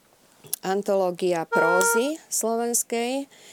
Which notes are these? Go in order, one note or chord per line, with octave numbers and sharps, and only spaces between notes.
A#4